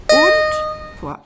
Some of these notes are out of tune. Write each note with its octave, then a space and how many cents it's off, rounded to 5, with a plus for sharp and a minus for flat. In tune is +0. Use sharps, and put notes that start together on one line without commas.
D#5 -15